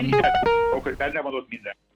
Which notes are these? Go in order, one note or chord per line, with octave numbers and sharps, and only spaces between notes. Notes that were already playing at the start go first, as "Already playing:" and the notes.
G#4
F#5
F#5
A#4